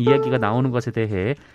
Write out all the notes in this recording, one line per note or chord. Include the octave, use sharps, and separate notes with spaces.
A4